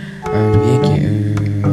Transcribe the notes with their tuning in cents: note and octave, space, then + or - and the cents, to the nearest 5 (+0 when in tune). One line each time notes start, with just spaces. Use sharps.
F#4 +0 A4 -45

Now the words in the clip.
э, веке, э,